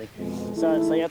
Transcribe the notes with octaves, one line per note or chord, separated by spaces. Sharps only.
F2 B2 G#3
E3 G#3 A3 D#4 E4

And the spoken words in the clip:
Ikke? Så, så jeg